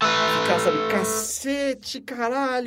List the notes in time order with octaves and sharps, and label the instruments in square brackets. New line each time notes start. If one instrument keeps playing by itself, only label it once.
[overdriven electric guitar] A3 B4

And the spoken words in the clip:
ficar, sabe, cacete, caralho.